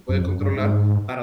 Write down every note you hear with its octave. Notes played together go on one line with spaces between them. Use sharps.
F#2
F2
F#2
G2
G#2